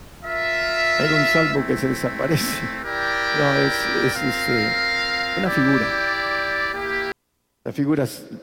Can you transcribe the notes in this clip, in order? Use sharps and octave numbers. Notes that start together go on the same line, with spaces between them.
F4 A#4 E5
A3 C4 E4
E4 G4 A#4 D5 G5
C4 F4 A#4 F5
E4 G4 D5 G5
A#3 E4 G4